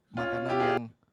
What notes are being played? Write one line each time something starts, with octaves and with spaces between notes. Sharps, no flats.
C#4 F4
E4 G4
F4 G#4